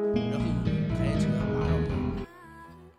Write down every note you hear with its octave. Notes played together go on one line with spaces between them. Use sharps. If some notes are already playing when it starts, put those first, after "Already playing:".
Already playing: G#3 E4 G#4
A#2 A#3
A#1
G#2 D#3 G3
A#1 E4
E4
D#4
G#2 D#3 G3
B3
E1 G#3
D#2 C#3
E1 G3